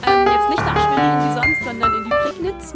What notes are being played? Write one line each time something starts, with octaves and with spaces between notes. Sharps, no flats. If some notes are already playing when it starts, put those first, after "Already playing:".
G4
G#4
D1
G#4
D3
C7
E6
D5